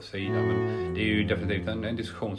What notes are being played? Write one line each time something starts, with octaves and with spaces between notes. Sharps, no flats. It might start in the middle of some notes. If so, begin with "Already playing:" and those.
A2 F#4
F2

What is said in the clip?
sida. Men det är ju definitivt en, en diskussion